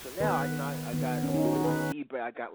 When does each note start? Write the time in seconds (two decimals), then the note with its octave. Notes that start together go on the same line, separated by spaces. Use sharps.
0.20 D#3 B3 B4
0.93 D#3 B3
1.23 C#4
1.34 D#4
1.45 F#4
1.55 G#4
1.65 D#3 B3 B4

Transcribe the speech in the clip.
So now I you know, I, I got I went on like eBay, I got